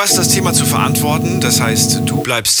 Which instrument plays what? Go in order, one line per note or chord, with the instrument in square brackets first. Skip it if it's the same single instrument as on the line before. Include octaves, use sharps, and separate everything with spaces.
[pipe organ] G2 A#2 D3 D#3 A3 B3